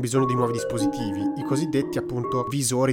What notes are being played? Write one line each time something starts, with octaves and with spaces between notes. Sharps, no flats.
G4
A#4
C5
D4
D#4
D4
D#4
F4
G4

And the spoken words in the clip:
bisogno di nuovi dispositivi, i cosiddetti appunto visori